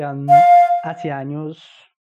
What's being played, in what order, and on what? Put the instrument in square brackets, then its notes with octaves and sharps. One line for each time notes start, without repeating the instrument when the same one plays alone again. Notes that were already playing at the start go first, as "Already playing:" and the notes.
[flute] F5